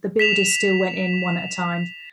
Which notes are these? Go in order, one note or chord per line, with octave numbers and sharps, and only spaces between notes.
B6 E7 F7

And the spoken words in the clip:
The builders still went in one at a time,